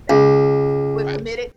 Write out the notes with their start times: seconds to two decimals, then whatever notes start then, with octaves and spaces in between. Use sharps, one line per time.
0.10 C#2